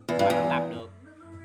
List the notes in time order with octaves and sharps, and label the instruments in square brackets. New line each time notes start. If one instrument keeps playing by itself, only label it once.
[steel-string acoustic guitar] E2
G2
E2